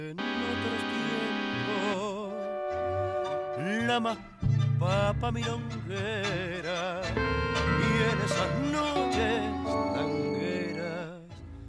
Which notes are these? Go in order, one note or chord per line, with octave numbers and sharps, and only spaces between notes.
G#3 B3 C#4 D#4 G4
F#4 D5
A2 C#3
E2 C4 A4 A#4 C5
A#2 D3 F3 B3 E6 B6
D5
B3 C#4 F#4
G2 A3 D4 A4 C#7